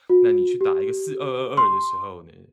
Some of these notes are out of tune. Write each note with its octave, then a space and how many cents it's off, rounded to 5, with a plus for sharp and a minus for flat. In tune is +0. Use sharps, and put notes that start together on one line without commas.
F#4 -40
G4 -30
C6 +0